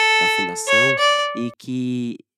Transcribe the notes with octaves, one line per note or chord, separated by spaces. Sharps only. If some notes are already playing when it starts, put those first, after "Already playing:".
Already playing: A4
C#5
D5